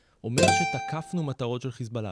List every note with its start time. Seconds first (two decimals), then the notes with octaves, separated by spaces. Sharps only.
0.38 C5
0.43 E5
0.48 G5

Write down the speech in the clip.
אומר שתקפנו מטרות של חיזבאללה.